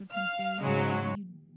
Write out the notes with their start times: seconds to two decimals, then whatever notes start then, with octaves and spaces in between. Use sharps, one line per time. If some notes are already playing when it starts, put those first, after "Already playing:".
0.13 F5 F6
0.61 G#2 C#3 F#3 G#3